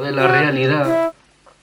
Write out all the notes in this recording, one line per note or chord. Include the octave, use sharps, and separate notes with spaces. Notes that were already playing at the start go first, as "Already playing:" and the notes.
F#4
E4